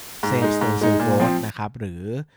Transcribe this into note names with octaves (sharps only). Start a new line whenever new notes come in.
G#2
G#3 D#4
G#2
G#3 D#4
A#2
F3 C4